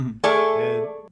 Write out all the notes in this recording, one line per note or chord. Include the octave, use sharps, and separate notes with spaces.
A3 G#4 A4 D5